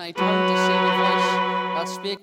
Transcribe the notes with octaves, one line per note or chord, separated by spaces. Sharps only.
F#3 B4